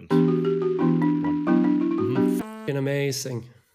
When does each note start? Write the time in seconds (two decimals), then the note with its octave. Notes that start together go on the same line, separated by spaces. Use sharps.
0.11 E3 B3 D4 G4
0.28 F#4
0.45 G4
0.62 F#4
0.79 E3 B3 D4 E4
1.02 D4
1.24 D4
1.47 F#3 B3 D4 E4
1.64 D4
1.81 E4
1.91 E4
1.98 F#4
2.15 F#3 B3 D4 G4